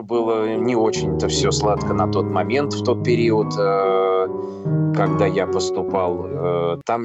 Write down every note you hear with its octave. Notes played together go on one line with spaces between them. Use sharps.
B3
F#3
D#2
C#3
G#2 C6
G3
G#2
D#3
B3 C#6
F#3
G2
D#3
F#2 C#6
F#3
F#2
C#3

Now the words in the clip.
было не очень-то все сладко на тот момент, в тот период. Э, когда я поступал, э, там